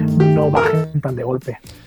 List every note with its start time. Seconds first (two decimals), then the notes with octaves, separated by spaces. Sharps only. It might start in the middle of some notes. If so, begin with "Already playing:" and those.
Already playing: G2 D#3 A3
0.20 G4
0.56 A#4
0.64 A4